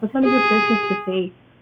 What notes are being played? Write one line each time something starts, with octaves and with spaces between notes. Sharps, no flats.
G#4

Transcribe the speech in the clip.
It's none of your business to say